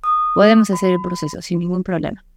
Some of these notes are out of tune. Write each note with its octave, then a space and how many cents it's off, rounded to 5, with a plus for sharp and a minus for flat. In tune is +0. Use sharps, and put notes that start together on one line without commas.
D#6 -15
B5 +35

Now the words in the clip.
podemos hacer el proceso sin ningún problema.